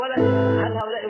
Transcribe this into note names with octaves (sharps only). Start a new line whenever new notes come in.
G#2 C3 E4 A4 B4